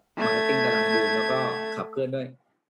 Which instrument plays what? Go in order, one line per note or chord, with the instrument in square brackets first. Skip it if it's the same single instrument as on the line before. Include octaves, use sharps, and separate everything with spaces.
[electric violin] A3 G#6